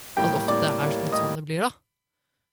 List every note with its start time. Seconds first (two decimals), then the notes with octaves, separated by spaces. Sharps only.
0.16 A2 G3 A#3 G4 G5
0.48 A2 G3 A#3 D5 D6
0.81 A2 G3 A#3
1.12 A2 G3 A#3 D#5 D#6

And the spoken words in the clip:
at ofte er litt sånn det blir, da.